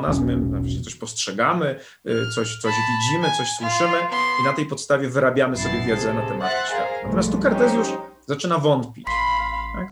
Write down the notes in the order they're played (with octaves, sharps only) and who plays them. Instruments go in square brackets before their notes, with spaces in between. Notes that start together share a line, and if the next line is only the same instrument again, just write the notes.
[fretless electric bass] E1 B1 F#3 C#4
[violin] F6
A5 B5
G#5
F4
B3 C6
[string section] G#1 F#2 B2 E4 A6 C7
C3 G#4 A4
C5 E5 F#5 F#6 A6
G#4 A#4 C5 F5
B1 G2 F3 G#3 A3
C#4 D#4 G4 C5
[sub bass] A1 [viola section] F5 B5 [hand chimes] C6 B6 C7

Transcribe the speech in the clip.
nas, my właśnie coś postrzegamy, y, coś, coś widzimy, coś słyszymy i na tej podstawie wyrabiamy sobie wiedzę na temat świata. Natomiast tu Kartezjusz zaczyna wątpić. Tak?